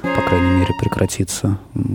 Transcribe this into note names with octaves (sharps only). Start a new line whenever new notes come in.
F3 C#4 G#4 C5 A#5